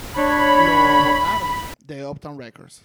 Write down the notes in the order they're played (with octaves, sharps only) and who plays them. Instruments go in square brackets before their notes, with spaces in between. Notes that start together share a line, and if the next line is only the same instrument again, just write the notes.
[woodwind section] D4 C#5 [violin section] B5